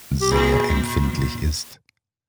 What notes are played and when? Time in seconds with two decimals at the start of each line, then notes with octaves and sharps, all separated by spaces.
0.21 G4
0.31 A#2 G#4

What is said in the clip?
sehr empfindlich ist,